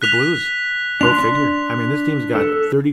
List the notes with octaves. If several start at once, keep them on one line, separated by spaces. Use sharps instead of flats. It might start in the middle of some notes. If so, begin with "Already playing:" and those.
F#6 B6 F7
D4 C6 F#6 F7
A4